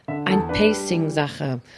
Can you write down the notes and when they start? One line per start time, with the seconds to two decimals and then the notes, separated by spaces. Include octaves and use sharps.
0.08 D3 E5
0.29 E2 A4
0.49 D4 B4
0.70 G3
0.90 E3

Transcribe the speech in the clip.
ein Pacing-Sache